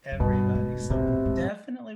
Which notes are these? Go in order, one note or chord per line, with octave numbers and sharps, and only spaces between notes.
F#2
G2 B2
G#2
G2
G#2
A2 C3
A#2
G#2